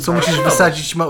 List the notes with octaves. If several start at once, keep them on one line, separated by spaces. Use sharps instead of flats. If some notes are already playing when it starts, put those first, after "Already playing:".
D5
B4
E5
B4
C5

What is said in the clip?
Co musisz wysadzić?